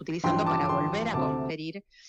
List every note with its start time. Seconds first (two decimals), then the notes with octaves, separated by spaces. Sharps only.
0.24 A1 G2 F3 G5 C6
0.46 A5 D6
0.63 D6
0.69 G5 C6
1.14 D2 C3 A3 C4 A5 D6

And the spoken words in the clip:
utilizando para volver a conferir